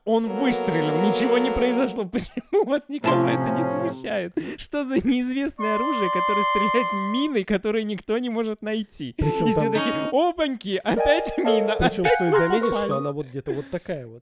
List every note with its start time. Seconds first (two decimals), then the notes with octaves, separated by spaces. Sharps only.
0.25 F#3 A#3 B3 A4 A#4
3.04 A2 C3 F3 C#4 A5 C6
5.59 D5 C6
9.23 A4
9.75 C#4 D#4
10.97 A#4 D5 D#5 G5 G#5
11.45 A4 A#4 C#5 D#5 F5 A5
12.05 F5 F#5 G#5 F#6 G6 C#7
12.34 A#5 C6 F6 F#6 A#6
12.61 A#4 B4 C#6
12.91 D#6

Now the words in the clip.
Он выстрелил, ничего не произошло. Почему вас никого это не смущает? Что за неизвестное оружие, которое стреляет миной, которую никто не может найти? Причем И все там- такие, опаньки, опять мина, Причем опять стоит мы заметить, попались». что она вот где-то вот такая вот.